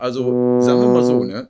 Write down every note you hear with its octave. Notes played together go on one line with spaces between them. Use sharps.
B2